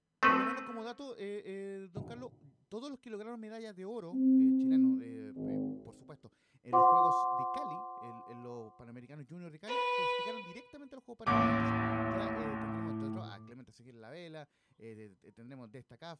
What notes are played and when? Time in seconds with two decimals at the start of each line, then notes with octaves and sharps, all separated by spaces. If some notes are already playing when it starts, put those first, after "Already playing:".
0.23 A3 C4 A4 B4
4.13 C4
5.35 G#1
6.72 F4 C5 F#5 C6 D6
9.67 B4
11.27 A1 D#2 A2 D6